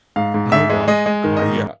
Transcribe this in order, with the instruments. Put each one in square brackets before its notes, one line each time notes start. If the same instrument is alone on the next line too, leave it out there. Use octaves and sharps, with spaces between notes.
[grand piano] G#2 F5
G#2
G#2 E5
G#3
G#3 D#5
G#3
D#3
D#5
G#2